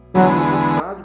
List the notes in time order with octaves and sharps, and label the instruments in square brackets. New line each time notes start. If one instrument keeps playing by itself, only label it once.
[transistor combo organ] E2 D3 G#3 B3 [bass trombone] F#3